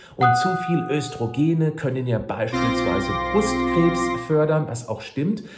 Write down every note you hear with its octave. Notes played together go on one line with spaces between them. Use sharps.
F#5 D#6 F#6
B1 C4 F4 C6 D6 A#6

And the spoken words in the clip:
und zu viel Östrogene können ja beispielsweise Brustkrebs fördern, was auch stimmt.